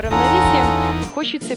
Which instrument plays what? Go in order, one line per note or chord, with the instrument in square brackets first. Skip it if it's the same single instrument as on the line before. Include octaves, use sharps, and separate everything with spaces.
[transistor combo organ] E2 D#4 [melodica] C#4 F4 A4 [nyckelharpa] F#5 A#5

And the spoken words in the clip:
равновесия хочется